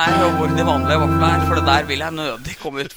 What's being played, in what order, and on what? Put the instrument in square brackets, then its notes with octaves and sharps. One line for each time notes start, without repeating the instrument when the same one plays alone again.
[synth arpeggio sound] F2 D#3 C4 E4 G5 E6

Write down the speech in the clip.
er, og hvor de vanlige vafla er, for det der vil jeg nødig komme ut